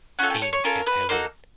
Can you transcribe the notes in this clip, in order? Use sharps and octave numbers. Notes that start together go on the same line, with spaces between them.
C#4 F4 A4 F#5
G5
C#5
C#5
C#4 F4 A4 A#4
B4
A#3 D#4 F#4 A4 C5